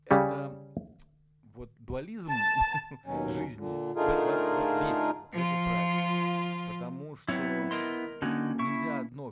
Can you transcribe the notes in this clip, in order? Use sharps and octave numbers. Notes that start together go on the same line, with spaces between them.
C#3 G3 C#4
A5
D#2 B2 F#3 C#4
A#2 D3
D3 A3 D#4 F4 G#4 A#4
F3 F4
F#3 B3 C4 E4 C#5
A#4 D#5 C6
D3 A#3 C#4 D#4 F#4
E4 C#6